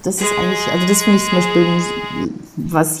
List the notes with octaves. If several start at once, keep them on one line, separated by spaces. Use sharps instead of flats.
G#3 G#4